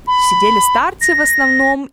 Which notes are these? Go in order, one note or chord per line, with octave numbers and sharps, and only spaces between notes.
B5
A#6